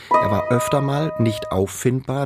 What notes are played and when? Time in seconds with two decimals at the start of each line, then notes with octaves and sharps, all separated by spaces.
0.11 D#5 B5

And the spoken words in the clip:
Er war öfter mal nicht auffindbar.